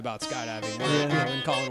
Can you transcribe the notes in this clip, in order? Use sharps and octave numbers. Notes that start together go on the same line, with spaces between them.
D#4
C4
F#3 G#3 F#4
G2 D#3
B3
C5 C#5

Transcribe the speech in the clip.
about skydiving, where Yeah. you know, and Colin